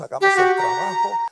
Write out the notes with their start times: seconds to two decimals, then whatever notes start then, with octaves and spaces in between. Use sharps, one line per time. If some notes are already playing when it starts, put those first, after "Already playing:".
0.21 G4
0.37 F#4
0.58 A#5